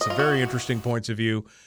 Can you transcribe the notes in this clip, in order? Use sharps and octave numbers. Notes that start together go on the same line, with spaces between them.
D#5
F4
F#4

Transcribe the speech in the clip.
Some very interesting points of view.